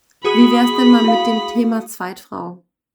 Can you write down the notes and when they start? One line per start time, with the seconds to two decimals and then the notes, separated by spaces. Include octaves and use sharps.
0.25 F#4 G#4 B5 D#6
1.04 E4 F5